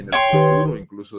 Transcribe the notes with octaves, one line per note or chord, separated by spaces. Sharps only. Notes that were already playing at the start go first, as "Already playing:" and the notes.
C#5 G5 C6
D#3 G4 B4